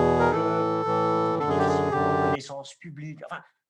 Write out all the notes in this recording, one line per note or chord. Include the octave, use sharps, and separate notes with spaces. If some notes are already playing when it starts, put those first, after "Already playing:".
Already playing: E2 B2 G#4
A#4
A2 E3 A4
A2 E3
F#2 D3 A4
G#4
G4
G#4
F#2 D3 G4